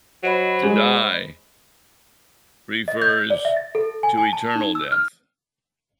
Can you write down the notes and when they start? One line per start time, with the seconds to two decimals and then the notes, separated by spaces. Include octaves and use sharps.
0.24 F#3 C5 D#5 B5
0.63 G#3
2.88 D#5
3.02 G6
3.30 D5
3.45 E5
3.57 A6
3.75 A4
4.03 G#5
4.18 G#5
4.33 A5
4.55 D#4
4.75 E6
4.92 F6